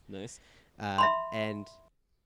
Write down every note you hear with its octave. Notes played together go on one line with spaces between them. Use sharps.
E5 B5 C6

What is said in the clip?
Nice. uh, and